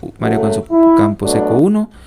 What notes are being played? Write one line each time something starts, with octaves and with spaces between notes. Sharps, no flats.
F#2 C#3 F#3 A3 F#4
E4
B2 F#3 A3 D4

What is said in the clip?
Mario con su Campo Seco 1,